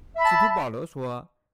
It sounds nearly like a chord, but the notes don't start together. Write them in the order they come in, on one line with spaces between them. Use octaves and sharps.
E5 B5 A5